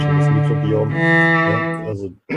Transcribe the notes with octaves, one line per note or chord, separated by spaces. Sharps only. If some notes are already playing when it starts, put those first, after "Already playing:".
Already playing: D3
E3